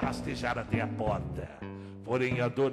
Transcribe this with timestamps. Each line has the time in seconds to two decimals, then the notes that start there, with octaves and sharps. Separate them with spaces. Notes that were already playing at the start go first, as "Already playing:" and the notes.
0.02 D1 A#1 B3
0.73 G#2 A#3 B3 D4
1.06 G1 D2 C3 F#3
1.62 G2
2.31 B2 D#3 G#3 B3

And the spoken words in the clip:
rastejar até a porta. Porém a dor